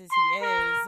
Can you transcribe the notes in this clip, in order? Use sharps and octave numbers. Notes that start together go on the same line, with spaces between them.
C6
A#4